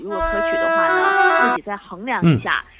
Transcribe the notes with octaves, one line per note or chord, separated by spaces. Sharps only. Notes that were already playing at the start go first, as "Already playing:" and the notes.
E4
F#4
G4
F#4
E4
B3